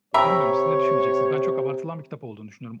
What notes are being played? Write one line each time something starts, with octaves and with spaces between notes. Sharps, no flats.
C3 G4 A#4 C#5 E5 A#5 B5